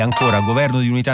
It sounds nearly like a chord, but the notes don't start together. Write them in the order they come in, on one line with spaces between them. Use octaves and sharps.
A#5 D6 A5